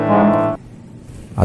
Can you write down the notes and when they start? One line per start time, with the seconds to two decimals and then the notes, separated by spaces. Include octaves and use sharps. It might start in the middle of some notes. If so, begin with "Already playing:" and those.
Already playing: A2 E3 A3 D4
0.09 G#2 G#3